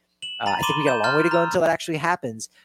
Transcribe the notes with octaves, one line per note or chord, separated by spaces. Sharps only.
E7 F#7
A#5 B5 A6 D#7
B5 C6 D6 D#7 E7 G7
G6 E7
C6 F6 G6 A6
A#5 E6